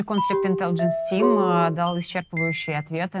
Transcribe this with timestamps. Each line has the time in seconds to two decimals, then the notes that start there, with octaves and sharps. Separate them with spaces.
0.14 B5 G7
0.33 G4
0.79 E5
1.18 F#4 G#4 C#5 C6
1.86 G7
2.37 C7